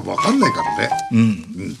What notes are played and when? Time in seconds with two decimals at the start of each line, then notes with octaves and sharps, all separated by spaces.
0.18 C#6
0.43 C6
0.58 A#5
0.66 G#5
0.91 G5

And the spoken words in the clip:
わかんないからね。うん。